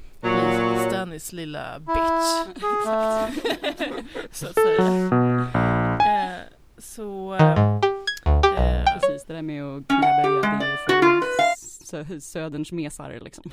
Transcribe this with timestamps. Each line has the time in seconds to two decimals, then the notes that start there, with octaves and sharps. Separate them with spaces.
0.24 A#2 F#3
1.88 E4
2.63 G#4
2.85 A3
4.57 A4
4.78 F#3
5.12 B2
5.54 A#1
6.00 G#5
7.39 D#3
7.56 G#2
7.83 G4
8.07 G#6
8.26 D2
8.43 G4
8.57 B1
8.86 G5
9.03 C#5
9.90 C#4
10.02 F#5
10.24 G4
10.43 G#3
10.60 D5
10.89 F#4
11.02 F4
11.22 B4
11.39 F5